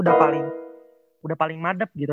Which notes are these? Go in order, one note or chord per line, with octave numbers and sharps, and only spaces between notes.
E4 A#4 B4 D#5 F5 F#5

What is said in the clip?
udah paling udah paling madep gitu,